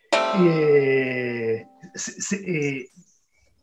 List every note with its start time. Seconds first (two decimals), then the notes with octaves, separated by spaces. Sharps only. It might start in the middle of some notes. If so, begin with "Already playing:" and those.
0.13 G3 A3 C4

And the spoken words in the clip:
Eh, eh,